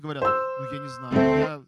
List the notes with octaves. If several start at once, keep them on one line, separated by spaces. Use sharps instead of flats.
C5 E6
D2 A3 C4